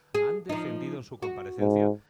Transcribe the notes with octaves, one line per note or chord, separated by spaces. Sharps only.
G#4
F3 D#4
F#4
G#2